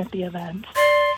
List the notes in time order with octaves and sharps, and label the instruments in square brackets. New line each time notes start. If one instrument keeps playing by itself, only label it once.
[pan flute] D5 [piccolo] C6